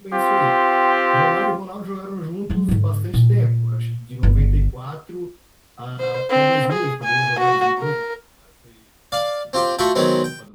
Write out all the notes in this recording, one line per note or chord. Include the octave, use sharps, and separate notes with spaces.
C4 F4 G4
F3 F#3
G#2 D3
A#2
G1 D3
C5
C4
G#4
G#5
F#4
A#4
D5 F5
C4 F4 G4
A3 F4 F#4 E5 G5
D#3 F#3 G#3 B3 C4
G5